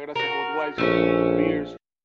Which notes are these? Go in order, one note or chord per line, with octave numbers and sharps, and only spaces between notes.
F#4 A#4
A#1 A3 C4 C#4